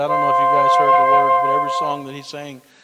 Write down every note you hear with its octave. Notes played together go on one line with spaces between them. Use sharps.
C5 F5 C6